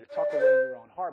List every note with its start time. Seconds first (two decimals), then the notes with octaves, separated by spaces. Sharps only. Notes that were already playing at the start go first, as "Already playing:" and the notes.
0.10 D5
0.29 D5
0.38 C5